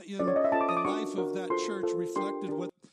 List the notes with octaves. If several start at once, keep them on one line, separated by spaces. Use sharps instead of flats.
C#4 F4 A4 C5 D5
C#5
D#5
E5
C#4 F4 A4 C5 A5
D6
D#6
D6
D4 F#4 A#4 C#6
D4 F#4 A#4
F4 A4 C5 C6
F4 A4 C5
D4 G4 A#4 C6
D4 G4 A#4